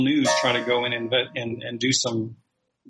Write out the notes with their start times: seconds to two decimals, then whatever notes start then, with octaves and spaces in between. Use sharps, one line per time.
0.25 C#5 D#5 F5 A5 A#5 C#6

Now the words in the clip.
news try to go in and and, and do some